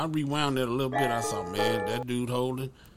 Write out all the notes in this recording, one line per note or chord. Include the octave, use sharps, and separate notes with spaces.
G#4 D5 D#5 F5 G#5
A4
G#4 A4 B4 D#5 G#5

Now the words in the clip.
I rewound that a little bit. I thought, man, that dude holding,